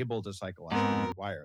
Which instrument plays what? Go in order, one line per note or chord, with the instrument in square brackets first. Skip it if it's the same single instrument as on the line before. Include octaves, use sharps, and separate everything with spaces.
[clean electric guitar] G#2 [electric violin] B3 C4 [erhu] A#4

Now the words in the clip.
able to psychologically rewire.